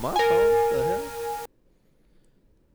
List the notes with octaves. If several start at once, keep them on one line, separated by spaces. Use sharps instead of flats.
A#4 G#5